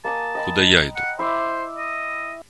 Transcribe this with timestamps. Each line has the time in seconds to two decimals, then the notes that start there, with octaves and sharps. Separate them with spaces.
0.05 A#3 G#5 A5 D#6
0.35 D#5 G5 B5
0.96 F#5
1.19 E4 C5 E5 D6
1.78 D#5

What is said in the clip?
куда я иду.